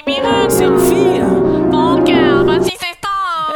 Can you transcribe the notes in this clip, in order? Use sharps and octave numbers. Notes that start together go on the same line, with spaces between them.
C#4 C#5
C5
A#4
C2
G#4
F#3
F#4
C3 F4
C#4
F#4
F4
C2
F#3 D#4
F4
C3
F4
C#4 D#4
F4
C2
F#3